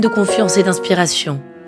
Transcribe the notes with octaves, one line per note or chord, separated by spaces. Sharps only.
A#4
F#4 C#5 F#5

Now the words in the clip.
de confiance et d'inspiration.